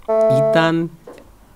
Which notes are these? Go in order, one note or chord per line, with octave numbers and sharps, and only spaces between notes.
A3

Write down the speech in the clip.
ήταν